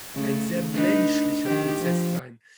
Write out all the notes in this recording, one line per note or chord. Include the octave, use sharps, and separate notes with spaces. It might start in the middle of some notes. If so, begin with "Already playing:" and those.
C#3 A3
D4 D#4 B4
D#3 G4
F3